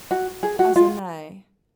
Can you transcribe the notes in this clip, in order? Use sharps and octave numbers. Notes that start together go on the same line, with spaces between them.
F#4
G#4
F#4
F4